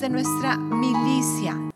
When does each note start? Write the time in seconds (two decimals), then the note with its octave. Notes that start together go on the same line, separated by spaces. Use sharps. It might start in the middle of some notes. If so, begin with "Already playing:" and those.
Already playing: G#2
0.10 D#3
0.24 B5 D#6
0.40 D#3
0.71 A#3 A#5 C#6
0.94 G#5 B5
1.02 D#3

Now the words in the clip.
de nuestra milicia,